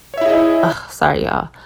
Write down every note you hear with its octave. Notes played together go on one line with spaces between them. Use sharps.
E4 G#4 C#5 D#5 E5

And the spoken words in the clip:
oh, sorry, y'all.